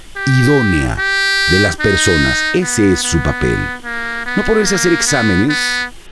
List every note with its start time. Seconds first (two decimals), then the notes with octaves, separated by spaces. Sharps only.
0.16 G4
0.98 G4
1.80 D#4
2.61 B3
3.03 B3
3.84 A#3
4.26 B3
4.65 A#3
5.07 B3
5.48 B3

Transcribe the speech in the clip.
idónea de las personas. Ese es su papel. No ponerse a hacer exámenes